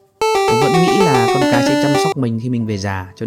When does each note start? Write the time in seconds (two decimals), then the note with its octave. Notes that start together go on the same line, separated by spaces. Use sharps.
0.21 A4
0.35 G4
0.48 A4
0.62 G4
0.74 F#4
0.87 G4
1.00 A4
1.15 G4
1.28 F#4
1.42 D4
1.53 C#4
1.66 D4
1.95 G4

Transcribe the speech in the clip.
Ông vẫn nghĩ là con cái sẽ chăm sóc mình khi mình về già, cho